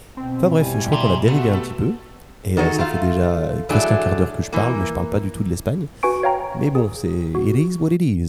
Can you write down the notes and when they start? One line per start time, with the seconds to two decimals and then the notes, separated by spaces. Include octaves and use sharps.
0.17 B2 C4
0.58 G3 E4 G#5
0.93 A#5 C6
1.29 A3 B3 F#4 G4
2.57 D#3 D#4 F#4 G#4 A4
2.78 A3 F4 F5
3.69 E3 F#3 G#3 A3 D4 G#4
4.53 E3 A#3
6.03 F#4 B4 G#5 C#6 D7
6.23 C#5 F5 G5 A#5
6.75 G#4
7.35 F#4